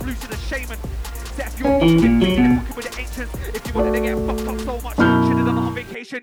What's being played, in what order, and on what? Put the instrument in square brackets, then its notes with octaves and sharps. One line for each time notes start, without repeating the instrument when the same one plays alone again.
[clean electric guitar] C#4
E3
A#2
F#3
B2
[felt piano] A3 F#4 D5
F#2 B2 E4 F6 G6